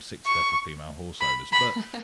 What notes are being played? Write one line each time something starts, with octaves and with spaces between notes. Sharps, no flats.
C#6
B5
B5